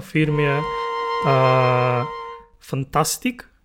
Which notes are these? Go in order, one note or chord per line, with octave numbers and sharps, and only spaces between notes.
A#4 C6